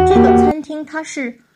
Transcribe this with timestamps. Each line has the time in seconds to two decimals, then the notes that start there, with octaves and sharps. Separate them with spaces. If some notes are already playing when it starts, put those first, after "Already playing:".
Already playing: E2 F#4
0.10 G4
0.16 A#3
0.27 F#4